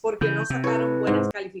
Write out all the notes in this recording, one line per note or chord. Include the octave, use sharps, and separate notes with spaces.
C#3 E3 G6
C3
E4 A4 B4 C#5
G#2